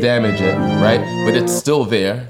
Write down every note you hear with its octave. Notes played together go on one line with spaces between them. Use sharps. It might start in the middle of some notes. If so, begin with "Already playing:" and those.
G#2 G3 E5
G5
A#2 F3 A#5